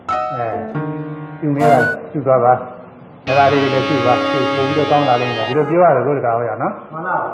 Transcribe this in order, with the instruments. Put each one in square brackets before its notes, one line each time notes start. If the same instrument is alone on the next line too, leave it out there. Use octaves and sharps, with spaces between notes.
[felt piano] D#5 F#5 E6
A3
D3 D#3
[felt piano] B2 D#3 [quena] F5
[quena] F#6
[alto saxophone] C#4 [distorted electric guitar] D#4 G#5 [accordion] G#4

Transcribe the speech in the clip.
အဲကျူမဲကကျူသွားပါဒါကလေးတွေလည်းကျူပါသိပို့ပြီးတော့ကောင်းလာလိမ့်မယ်ဒီလိုပြောရတယ်ကိုယ်တကာဟောရနော် မှန်ပါ